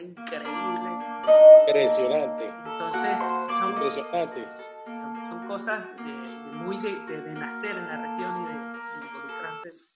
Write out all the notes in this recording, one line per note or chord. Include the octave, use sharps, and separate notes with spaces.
A#3
A#3 D4 D5
D4
A#3
D5
D4 D#4 D#5
A4
A#3
A#3
A#3
A4
A#3 F#4 F#5
F#4 C5 C6
A#3 D5 D6
A4 D#5 D#6
A#3
F#4
A4
A#3
A#3
F#4
F#4
A#3
A4
A#3
A#3
F#4
A#3
A4
A#3
A#3
A#3
A#3
A#3
A4